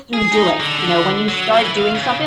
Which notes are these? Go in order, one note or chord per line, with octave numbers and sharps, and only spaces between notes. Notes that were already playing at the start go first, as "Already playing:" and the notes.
G#4
D#4
D3
D3
F#3
E3
F5
C#3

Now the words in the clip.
through doing, you know, when you start doing something